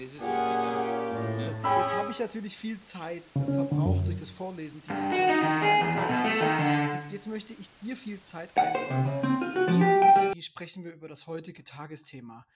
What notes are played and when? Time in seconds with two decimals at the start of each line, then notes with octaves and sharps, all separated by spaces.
0.20 A#2 A#3 C#4 G4 G#4 F#5
1.12 A2
1.64 C#4 G#4 G5 B5 E6
3.36 C#3
3.48 C#4
3.72 D3
3.86 F#2
4.90 G2
5.12 F#4
5.29 D#4
5.43 D#3
5.62 G#4
5.81 E2
5.97 B1
6.09 B2
6.24 A3
6.41 D#3
6.59 D3
8.58 F#5
8.75 C5
8.90 C3
9.05 C#3
9.23 C4
9.41 F4
9.56 F#4
9.68 F3
9.81 G4
10.02 G5
10.16 G3